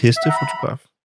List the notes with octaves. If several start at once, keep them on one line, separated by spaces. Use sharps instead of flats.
E5
F#5
A#5
B5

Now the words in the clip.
hestefotograf?